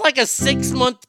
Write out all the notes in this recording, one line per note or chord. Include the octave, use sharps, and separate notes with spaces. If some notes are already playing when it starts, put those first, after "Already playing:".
F2 C3 G3 C4 E4